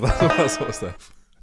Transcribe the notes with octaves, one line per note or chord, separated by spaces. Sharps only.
C4
E4
D#4